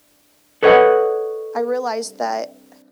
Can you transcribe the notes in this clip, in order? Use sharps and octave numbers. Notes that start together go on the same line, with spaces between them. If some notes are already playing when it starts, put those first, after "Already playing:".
A4 B4 C#5 D#5 F#5